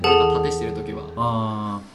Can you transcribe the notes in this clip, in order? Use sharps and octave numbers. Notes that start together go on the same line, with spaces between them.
G#4 A4 F#5 A5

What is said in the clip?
俺が盾してる時は。あー。